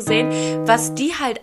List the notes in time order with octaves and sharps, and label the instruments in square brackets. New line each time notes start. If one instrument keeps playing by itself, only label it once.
[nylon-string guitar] D#3 B4